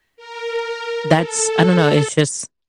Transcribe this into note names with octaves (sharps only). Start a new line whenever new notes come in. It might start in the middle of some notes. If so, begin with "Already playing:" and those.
A#4
A4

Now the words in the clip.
that's i don't know it's just